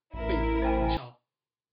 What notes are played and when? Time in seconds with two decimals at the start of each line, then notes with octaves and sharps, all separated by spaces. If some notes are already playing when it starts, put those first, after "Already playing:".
0.13 A1 E4 A#4
0.62 C5 G5 G#5